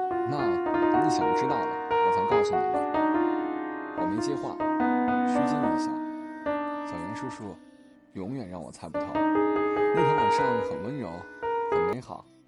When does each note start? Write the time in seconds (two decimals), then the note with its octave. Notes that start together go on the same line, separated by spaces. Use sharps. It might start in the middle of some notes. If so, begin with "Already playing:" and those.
Already playing: F#4
0.11 F4
0.39 F4
0.66 D#4
0.74 F4
0.82 D#4
0.94 F#4
1.21 A#4
1.49 A#4
1.91 A#4
2.32 G#4
2.53 F#4
2.74 D4
2.94 D#4
3.14 F4
3.98 D#4
4.18 F4
4.60 D#4
4.80 B3
5.08 B3
5.35 D4
5.63 D#4
6.46 D4
8.94 D4
9.15 D#4
9.35 G#4
9.56 G#4
9.76 G#4
9.97 A#4
10.18 A#4
10.38 B4
11.43 A#4
11.72 G#4